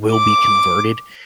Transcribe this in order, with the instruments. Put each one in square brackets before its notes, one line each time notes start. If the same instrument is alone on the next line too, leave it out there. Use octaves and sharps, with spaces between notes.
[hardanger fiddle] D6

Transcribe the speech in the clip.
will be converted